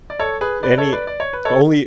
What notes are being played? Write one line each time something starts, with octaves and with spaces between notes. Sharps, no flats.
D5
A4 C#5
G#4 B4
B4 D5
A4 C#5
B4 D5
D5
C#5
B4
A4 C#5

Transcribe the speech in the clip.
any only